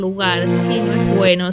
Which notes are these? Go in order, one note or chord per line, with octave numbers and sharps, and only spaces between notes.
A#2 F3 A#3